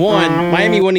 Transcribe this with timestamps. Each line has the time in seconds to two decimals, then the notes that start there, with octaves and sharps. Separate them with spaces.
0.10 E3
0.39 F3